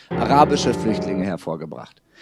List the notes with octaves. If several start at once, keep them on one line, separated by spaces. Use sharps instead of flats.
D#2 C#3 F3 F#3
F3
G3
F#3
F#2 D3 F3 G3
F#3 G#3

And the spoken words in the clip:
arabische Flüchtlinge hervorgebracht.